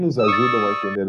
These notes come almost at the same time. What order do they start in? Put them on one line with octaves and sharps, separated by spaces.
E6 D#6 C#6 D5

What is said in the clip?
nos ajudam a entender